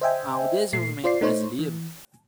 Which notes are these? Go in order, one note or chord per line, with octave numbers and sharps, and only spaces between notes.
C5 D#5 E5 G5 G#5
A#2 A3 C7
F4 C5 D5 C7
A3 D#4 C5 C#5
E3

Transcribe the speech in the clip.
ao desenvolvimento brasileiro